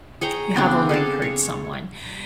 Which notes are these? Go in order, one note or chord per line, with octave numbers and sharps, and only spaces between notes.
G#4 C#5 G5 A#5
C#3 B3 C4 D4
G#4 A4 F5 A5
C#5